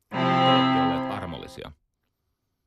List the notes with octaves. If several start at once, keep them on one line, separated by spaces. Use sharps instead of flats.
C3 F3 C4 E4